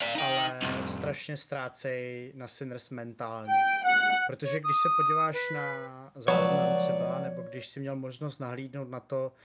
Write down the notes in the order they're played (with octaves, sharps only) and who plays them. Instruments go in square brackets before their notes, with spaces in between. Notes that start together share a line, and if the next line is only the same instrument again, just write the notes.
[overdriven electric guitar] D5 F5
D#4 G5
C2 F2
[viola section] G5
F#5
[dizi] C#5
D#6
B4
[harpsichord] C#2 F#3 B3 [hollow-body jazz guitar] F3 B5 [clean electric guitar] C#5 [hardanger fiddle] D5